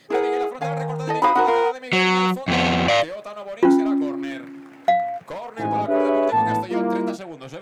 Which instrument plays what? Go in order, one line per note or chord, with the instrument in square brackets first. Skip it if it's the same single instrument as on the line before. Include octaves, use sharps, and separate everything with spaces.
[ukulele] E4 A#4 F#5 [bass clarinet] G#4
[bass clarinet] D#3 [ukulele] C#5 F5 G#5
[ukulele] E4 A4 D#5
[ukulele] D#4 F#4 F5 [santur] B5 D#6
[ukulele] D#4 F#4 A#4 [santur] F#5
[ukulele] F4 F5 [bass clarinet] A#4
[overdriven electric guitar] F#3
F2 B3
D5 F5
[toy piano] C#4 F4
F5
[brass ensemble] A1 G#2 E4 G#5
D4 G4 G#4 B4 C#5 E5
A#1 A2 E3 B3 A5
G3 A#3 E4 F4